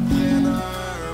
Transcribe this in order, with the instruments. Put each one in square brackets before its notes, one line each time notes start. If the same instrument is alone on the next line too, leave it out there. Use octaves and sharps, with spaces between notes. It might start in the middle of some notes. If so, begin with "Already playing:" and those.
Already playing: [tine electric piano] C#3 F#3 A#3
C#4
C#4